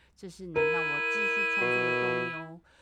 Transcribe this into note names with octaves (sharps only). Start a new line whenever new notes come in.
E4 A#4 D#7
B2